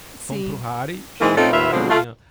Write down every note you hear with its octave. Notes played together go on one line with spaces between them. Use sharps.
E3 G#3 A#3 C4 D#4 E4
A3 C4 C#4 D#4 F4 A4
D#2 F4 B4 E5
B2 D3 F3 F#3 G#3 C4
A3 F4